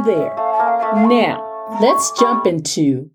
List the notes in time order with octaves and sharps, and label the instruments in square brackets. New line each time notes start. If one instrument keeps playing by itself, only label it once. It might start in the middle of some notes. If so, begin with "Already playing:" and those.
Already playing: [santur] C#4
[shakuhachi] E5
[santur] A3 [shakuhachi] F5
[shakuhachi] A5
[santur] A#3
[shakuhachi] F5
F5
[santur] A3 [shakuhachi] E5
[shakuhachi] F5
C#6
A#5
C#6
D6
[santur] G3 [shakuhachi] C#6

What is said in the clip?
there. Now, let's jump into